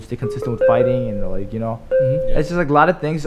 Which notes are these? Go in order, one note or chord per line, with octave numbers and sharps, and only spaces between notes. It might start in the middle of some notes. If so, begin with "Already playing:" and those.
G#4
A4
C5
B4
C5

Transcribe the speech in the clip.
Stay consistent with fighting and like you know. Mm-hmm. Yeah. It's just like a lot of things.